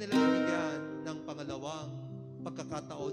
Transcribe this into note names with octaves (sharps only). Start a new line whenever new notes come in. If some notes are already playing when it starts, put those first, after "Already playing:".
C4 D#4 A#4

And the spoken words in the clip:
nila bibigyan ng pangalawang pagkakataon